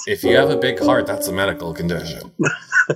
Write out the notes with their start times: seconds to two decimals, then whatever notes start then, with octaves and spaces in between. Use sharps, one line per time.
0.23 C#4 F#4 G4 A#4 C#5
0.81 D4 C#5 D5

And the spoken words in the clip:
If you have a big heart, that's a medical condition.